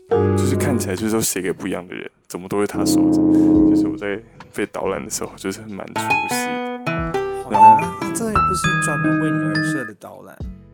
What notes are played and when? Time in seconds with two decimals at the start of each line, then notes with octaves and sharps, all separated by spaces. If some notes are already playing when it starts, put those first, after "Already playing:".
0.11 G2 D4 F4 F#4 G#4 A#4
0.51 B2 G#3
2.74 F2 C#3 G#3 D#4
5.96 A2
6.10 G#5
6.31 B3
6.87 E3
7.14 G4
7.54 A5
7.82 G4
8.01 E4
8.35 D#2 E6
8.64 D#3 E3 G3 D#6 G#6 D#7
9.04 D#4
9.55 A6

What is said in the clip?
就是看起来就是都写给不一样的人，怎么都是他收着。就是我在被导览的时候，就是蛮出戏的。好难啊！然后这又不是专门为你而设的导览。